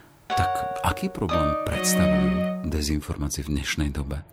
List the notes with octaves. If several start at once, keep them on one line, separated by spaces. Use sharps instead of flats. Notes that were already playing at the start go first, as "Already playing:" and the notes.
A#4 C#5 F#5
D#4 D5 D#6
F#3 D#5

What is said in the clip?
tak aký problém predstavujú dezinformácie v dnešnej dobe?